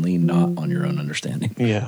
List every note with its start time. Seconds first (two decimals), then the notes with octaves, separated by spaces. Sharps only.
0.23 F3
0.65 F3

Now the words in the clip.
lean not on your own understanding. Yeah.